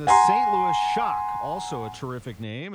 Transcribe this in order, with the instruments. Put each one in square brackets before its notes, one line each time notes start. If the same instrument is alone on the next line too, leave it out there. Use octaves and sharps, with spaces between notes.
[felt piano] F#5 G#5 A#5 C6